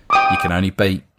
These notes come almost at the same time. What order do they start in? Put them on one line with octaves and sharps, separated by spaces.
D6 D#6 G5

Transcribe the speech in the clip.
you can only beat